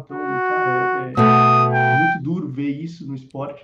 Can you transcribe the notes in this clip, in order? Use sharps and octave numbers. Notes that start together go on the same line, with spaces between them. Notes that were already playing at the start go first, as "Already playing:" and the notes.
F#4
B2 A3 D#6
G5